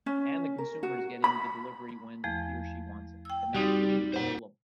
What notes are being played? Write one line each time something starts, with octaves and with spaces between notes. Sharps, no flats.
C#4
A#4
F#4
B5
E2 F3 A3
G5 E6
G3 C4 D#4 F#4
C5 F#5